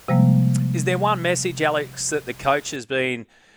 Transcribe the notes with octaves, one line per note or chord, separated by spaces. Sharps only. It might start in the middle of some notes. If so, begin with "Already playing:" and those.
C3 F3 G3 G#3 A#3